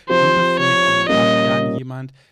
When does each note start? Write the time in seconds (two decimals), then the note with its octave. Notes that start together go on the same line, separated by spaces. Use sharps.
0.09 F3 C4 G4 C5
0.59 C#5
1.09 A#2 G3 A#3 C#4 D#5